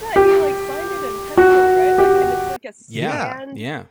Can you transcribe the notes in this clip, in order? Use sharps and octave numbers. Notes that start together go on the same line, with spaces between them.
G4
F#4
G4